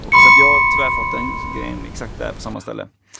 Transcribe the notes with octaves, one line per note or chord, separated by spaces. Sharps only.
B5 C6 C#7